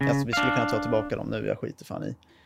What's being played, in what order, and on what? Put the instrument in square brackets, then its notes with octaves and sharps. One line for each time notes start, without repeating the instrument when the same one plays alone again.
[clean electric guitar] C#3
D4 F5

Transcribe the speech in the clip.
Alltså, vi skulle kunna ta tillbaka dem nu, jag skiter fan i.